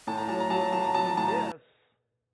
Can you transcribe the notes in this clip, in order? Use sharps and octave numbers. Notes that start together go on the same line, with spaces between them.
A2 A5
A#5
F#3 A5
A#5
F#3 A5
A#5
F#3 A5
A#5
F#3 A5
A#5
A2 A5
A#5